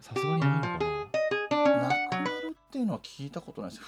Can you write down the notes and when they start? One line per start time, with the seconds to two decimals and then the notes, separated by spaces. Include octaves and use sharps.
0.16 G4
0.42 C#3
0.63 F3
0.80 G#4
1.14 D#5
1.31 G#4
1.51 D4
1.65 C#4
1.90 F#5
2.12 F#3
2.25 B4